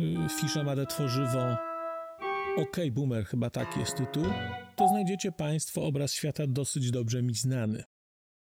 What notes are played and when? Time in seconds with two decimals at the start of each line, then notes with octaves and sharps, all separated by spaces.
0.15 D#4 G5
0.84 E4 E5
2.21 G4 C#6
3.59 C#3 E3 F3
4.24 F#2 A#2 B4 F#5
4.79 F#5 G5